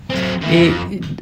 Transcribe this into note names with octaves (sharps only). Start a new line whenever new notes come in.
F#3 C4
D#3 E4
F2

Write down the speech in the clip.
E